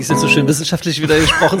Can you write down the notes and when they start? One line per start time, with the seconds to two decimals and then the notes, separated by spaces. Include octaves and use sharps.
0.10 C#3 G#3 B3 B5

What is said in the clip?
ist jetzt so schön wissenschaftlich wieder gesprochen.